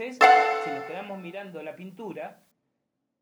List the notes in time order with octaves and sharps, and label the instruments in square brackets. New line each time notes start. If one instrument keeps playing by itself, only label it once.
[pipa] A4 F5 F#5